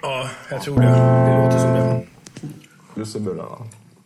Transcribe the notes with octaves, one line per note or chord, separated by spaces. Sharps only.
F2 B2 A3 C4